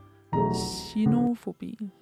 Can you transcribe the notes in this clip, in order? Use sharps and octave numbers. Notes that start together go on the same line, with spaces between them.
F1 E2 B2 F#3 A3 A#5
D3 F3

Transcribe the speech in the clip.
xenofobi.